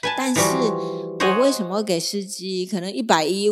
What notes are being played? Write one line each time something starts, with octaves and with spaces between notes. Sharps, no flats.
B4 G#5 A5
E3 F3 G3 F4 F#4
C5 C#5 D#5 F#5 G#5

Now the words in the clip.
但是。我为什么给司机可能一百一？